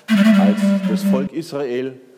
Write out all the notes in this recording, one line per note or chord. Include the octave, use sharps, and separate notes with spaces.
A3
G3
A3
G3
G3
F#3
G3